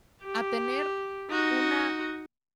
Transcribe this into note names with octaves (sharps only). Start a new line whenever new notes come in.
G4
D#4 F#4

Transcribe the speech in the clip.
a tener una